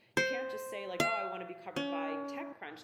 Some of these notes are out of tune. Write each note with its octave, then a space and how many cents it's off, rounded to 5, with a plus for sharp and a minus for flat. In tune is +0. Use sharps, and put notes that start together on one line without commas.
C5 +0
F5 -35
C#4 +30